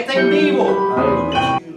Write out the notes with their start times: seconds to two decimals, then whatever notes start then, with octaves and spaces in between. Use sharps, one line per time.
0.15 G3 E4 G6 C#7
0.65 G4 B5
0.96 E2 C4 B5 D#6
1.32 C2 G5 C#6 D#7 F#7